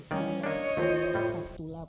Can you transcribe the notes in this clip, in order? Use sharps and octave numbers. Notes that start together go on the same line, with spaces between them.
D#3 G3 A#3 C#4 D5
A#3 D4 C#5 D#5
D#2 A3 F4 C5
A2 G3